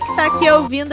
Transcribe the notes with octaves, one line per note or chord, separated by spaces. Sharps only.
A#5
F2 C6
D6
F3
A#5